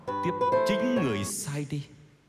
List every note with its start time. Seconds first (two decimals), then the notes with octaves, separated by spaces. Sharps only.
0.07 G2 B4
0.41 B4
0.52 E3 A3 C5
0.96 E2 C#5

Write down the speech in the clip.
tiếp chính người sai đi.